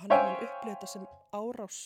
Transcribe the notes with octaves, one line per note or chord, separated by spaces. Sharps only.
C5 C#5 E5 F5 G5 G#5